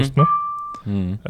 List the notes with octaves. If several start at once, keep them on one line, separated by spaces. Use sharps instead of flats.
D6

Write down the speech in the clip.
ostma mm..